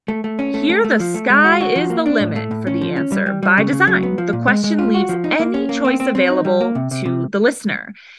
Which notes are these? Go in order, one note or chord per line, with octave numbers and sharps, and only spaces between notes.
A3
A3
C#4
A3
A3
A3
F3
A3
G#3
F#4
F#4
F3
A#3
D4
A2
A3
A2
C#4
F3
C#4
G3
G3
G3
C#3
C#3
F#3
B3
F3
A#2
G#3
G#3
F4
F#4
F3
D#4
A#3
C#4
A#3
C4
C4
C4
D#4
G3
A#3
C3
C3
C3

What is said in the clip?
Here, the sky is the limit for the answer. By design, the question leaves any choice available to the listener.